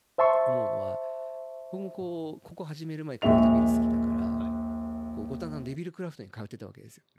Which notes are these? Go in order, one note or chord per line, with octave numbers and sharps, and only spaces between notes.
C5 E5 A5 C6 C#6
A#1 D#2 G#3 E5 F7